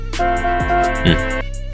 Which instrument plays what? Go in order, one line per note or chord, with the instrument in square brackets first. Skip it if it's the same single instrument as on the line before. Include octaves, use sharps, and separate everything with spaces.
[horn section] A3 C4 E4 [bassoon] F4
[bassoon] F4
F4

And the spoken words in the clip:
嗯